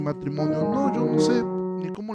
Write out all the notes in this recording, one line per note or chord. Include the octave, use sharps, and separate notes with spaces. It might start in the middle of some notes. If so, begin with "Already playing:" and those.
Already playing: F#3
D#4
A#3
G#3
G#3
F#3
D#3
D#3
F#3
F#3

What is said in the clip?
matrimonio. No, yo no sé ni cómo